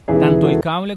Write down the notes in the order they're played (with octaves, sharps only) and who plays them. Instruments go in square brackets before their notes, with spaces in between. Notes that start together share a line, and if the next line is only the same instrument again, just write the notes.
[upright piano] E1 D#2 C#3 E3 E4 G#4
F#4 A4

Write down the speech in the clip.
tanto el cable